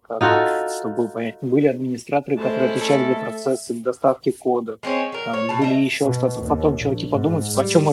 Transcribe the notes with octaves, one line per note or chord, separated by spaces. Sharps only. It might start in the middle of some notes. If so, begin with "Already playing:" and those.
D#4 F4 F#4 A4
G#3 A3 C#4 E4 C5 A5
A3 A4 E5
G#3 C4 C#4 C#5
F#3 A#4
C#5
B2 A5
D#5 E5
B2
D#2
A#1
G#2
G3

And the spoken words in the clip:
как чтобы понятно. Были администраторы, которые отвечали за процессы доставки кода. Там были еще что-то. Потом чуваки подумали, типа, о чем мы